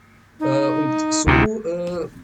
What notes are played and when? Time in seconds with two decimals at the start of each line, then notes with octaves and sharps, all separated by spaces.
0.40 D#4
1.27 D2 C3 E4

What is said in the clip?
Äh, und so, äh,